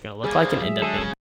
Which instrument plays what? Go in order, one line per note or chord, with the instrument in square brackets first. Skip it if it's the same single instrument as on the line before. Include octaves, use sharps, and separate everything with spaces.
[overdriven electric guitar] G3 A#3 [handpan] G#4 [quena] G#5
[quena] C5
[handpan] F#3 G#3 [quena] E5
[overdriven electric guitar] D3 [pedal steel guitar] G#4 A4
[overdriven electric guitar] C#3 C#4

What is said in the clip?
going to look like and end up being.